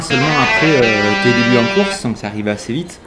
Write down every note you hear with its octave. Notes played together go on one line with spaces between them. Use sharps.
A#3
C4
B3
A#3
A3
F#3
G3
G3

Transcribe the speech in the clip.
seulement après euh, tes débuts en course, donc ça arrivait assez vite.